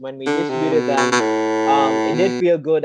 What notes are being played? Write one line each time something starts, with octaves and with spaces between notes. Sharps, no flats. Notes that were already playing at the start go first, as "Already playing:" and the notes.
D3
C3
B2
B2
B2
A2
B2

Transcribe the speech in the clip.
When we distributed them, um, it did feel good.